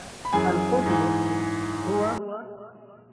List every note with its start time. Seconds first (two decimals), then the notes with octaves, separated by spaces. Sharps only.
0.25 B5
0.33 F#2 E3 G#4 G#5
0.86 G#2 E3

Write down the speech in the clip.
القف هو